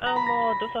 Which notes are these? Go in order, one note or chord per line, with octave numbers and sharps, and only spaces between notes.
A#5
B5
A#6